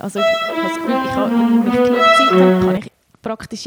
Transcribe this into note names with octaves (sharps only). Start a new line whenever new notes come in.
E5
E4
C4
A#3
B3
E5
F#3